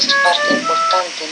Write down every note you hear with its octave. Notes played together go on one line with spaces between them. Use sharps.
C#5
D5
E5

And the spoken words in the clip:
es parte importante,